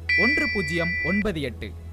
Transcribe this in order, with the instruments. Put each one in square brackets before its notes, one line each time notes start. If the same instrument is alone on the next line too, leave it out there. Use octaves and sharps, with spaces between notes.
[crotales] B6 D7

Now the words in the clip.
ஒன்று பூஜ்ஜியம் ஒன்பது எட்டு